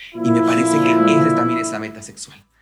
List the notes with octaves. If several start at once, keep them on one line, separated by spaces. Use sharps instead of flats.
A#2 D3 F3 E4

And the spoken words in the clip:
Y me parece que esa también es la meta sexual.